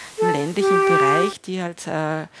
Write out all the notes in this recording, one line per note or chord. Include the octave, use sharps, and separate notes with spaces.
A4
G4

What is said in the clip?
im ländlichen Bereich, die halt äh,